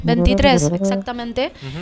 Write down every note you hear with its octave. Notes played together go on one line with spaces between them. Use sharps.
E3
F3
G3
G3
F3
D3
F3
G3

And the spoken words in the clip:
23 exactamente.